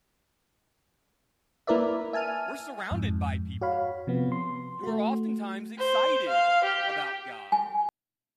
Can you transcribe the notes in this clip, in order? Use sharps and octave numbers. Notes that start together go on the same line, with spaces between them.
A#3 E4 A#4 B4 D5 E5
E5 G#5 A5 F6 D#7
F2 G#2
F#4 C#5 F5 B5
C3 F3 B3
C6
A3 F#4
C5
F5
G4
G#5